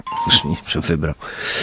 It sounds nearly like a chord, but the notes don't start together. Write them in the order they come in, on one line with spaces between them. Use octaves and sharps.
C6 A5 A#5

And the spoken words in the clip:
nie, wybrał,